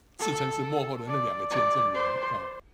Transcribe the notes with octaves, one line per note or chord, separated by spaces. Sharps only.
A4
D5
D5
C5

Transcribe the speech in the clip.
自称是幕后的那两个见证人啊，